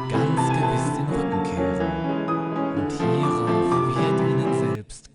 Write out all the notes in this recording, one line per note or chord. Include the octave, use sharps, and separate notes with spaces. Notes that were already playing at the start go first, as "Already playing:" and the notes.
Already playing: C3 B5
E3 A3 C4
C3 A5
G#5
E3 A3 C4 A5
D3
F#3 A#3 C#4
D3 A5
F#3 A#3 C#4
E3
G#3 C#4
E3 D#6
G#3 C#4
D3
F3 A3 C4
D3 D6
F3 A3 C4
C3 D6
E3 G3 C4
C3
E3 G3 C4